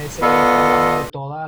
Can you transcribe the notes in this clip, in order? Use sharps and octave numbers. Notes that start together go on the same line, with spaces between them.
B3 F4 A4 D5 D#5